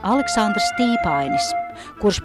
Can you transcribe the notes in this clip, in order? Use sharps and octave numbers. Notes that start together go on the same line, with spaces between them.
F5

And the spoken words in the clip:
Aleksandrs Tīpainis, kurš